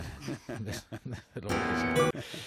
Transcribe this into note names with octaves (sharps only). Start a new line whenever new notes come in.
E2 A#2 B3 C#4 G4
C#7
D#2 F#4 B4 D6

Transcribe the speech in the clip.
desde luego que sí.